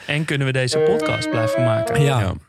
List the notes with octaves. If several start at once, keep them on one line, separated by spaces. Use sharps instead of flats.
D#3
D#4
C#5
E4
A#3